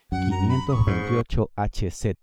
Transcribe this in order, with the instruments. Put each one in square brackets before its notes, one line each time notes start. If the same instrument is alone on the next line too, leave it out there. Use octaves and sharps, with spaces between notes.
[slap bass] F#2 [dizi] F#5
[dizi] A#5
B5
D#6
C#6
[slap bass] G#2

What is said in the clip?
528 HZ